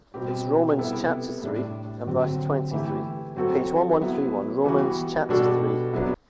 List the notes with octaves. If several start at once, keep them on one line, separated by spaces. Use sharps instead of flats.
B2 G3 C4 G4
C3 G3 B3 E4 A4
A2 G3 D4
D3 F#3 C4 G4
E3 A3 E4 G4
F#3 C4 F#4 A4
F#3 B3 E4
E3 G3 B3 F#4
B2 G3 D4 F#4 A4
C3 F#3 B3 D4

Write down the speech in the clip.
It's Romans chapter 3 and verse 23. Page 1131, Romans chapter 3